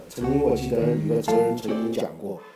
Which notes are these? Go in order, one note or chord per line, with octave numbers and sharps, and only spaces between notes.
C#2 F#4
D#2 D#3
E3 F#3 F5 A5
C4 F#4 G#4 A4 C5 D5